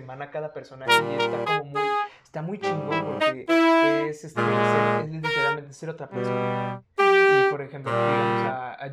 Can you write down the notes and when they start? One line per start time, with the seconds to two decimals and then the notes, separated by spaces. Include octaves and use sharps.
0.87 A#2 G3 A#4
1.16 A#4
1.46 G#4
1.75 G#4
2.62 G#2 G3 G4
2.91 E4
3.20 D#4
3.49 E4
4.37 A#2 G#3
5.24 A#4
6.12 B2 G3
6.98 G4
7.87 A#2 G3